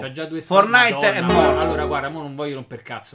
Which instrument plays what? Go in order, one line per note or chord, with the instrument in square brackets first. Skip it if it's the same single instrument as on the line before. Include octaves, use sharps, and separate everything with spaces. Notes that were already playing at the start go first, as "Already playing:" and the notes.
[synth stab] D#2 F#4 G#4 D#5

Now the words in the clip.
C'ha già due sp- Fortnite Madonna, è guarda- morto. allora, guarda, mo non voglio romper cazzo.